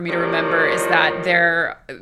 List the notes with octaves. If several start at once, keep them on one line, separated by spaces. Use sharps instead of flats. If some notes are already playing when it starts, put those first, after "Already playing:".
A2 C3 D#3 F3 G3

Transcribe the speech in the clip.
me to remember. Is that there.